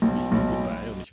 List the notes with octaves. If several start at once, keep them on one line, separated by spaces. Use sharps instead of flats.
B1
B1